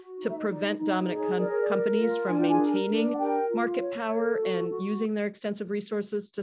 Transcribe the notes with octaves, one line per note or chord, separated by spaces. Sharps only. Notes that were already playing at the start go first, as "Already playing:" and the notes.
Already playing: F#4
D#4
E5
D#5
D#4 D5
D#4
C#5
G#4 D5
C#5
A#4 D5
C#5
D5
A#4
F4
D4 G#5
G5
G#4 G#5
A#4
D4
F#5
G4 A#4 G5
F4
C#5
A4
F#4
F#4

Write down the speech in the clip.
to prevent dominant com- companies from maintaining market power and using their extensive resources to